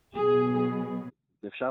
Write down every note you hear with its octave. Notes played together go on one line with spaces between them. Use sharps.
B2 F#3 B3 G#4